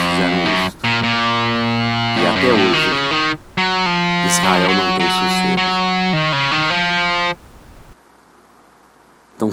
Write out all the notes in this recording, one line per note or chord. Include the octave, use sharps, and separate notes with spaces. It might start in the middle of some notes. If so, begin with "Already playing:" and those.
Already playing: F2
F#2
A#2
A#2
A2
F#2
A2
D#3
C#3
D#3
F#3
F3
F#3
F3
F#3
F#3
F#3
D#3
C#3
D#3
F3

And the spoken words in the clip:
fizeram isto. E até hoje, Israel não tem sossego. Estão